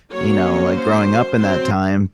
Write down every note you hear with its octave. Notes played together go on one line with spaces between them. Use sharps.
F#3 A#3 C#4 C#5
C5
F#3 C4 C5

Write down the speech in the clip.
you know, like growing up in that time.